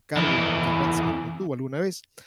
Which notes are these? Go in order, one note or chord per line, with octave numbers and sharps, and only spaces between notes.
F2 E3